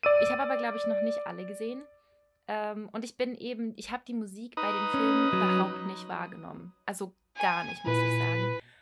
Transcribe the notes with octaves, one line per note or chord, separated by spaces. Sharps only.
D5 E6 D#7
D#4 B4 D#6
C#4
F#3
G#5
A#2 E4 B4